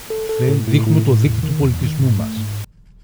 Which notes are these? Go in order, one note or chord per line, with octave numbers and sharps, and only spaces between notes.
A4
A4
A2
A2
A2
A2
E2
D#3
E2
D#3
G#2
A3
G#2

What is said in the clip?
φε- δείχνουμε το δίκτυο του πολιτισμού μας.